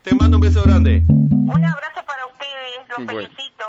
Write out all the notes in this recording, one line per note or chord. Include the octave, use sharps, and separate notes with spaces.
C4
E2 B3 D4
E2 A3 C4
D3 A3 C4
G#3 B3
E3